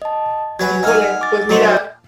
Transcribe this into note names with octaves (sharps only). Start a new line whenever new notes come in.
D#5 A5
F#3 B4 G#5 G#6
D#4 F#5 G#5 E6 F6
D6 A6
F#3 D#4 C5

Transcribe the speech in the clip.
Híjole, pues mira,